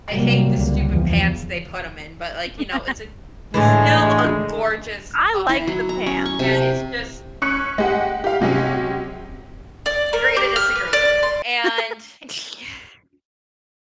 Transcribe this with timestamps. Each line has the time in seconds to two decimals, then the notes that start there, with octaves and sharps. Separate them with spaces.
0.10 C3 F#3 G3 A#3
0.56 C#2 D3 G3
0.90 E2 F3
3.54 A2 D3 E3 G#3
5.49 E4
5.67 F#3
5.89 A#5
6.06 C#4
6.26 C#6
6.39 C3
7.42 C#4 C#6 F#6 C#7
7.78 G#3 G4 F#5
8.24 G4 F5
8.41 C3 F#3 G#3 C#4 G4
9.86 D5
10.13 A#4
10.37 G4
10.56 F6
10.76 B4
10.93 D5
11.23 C6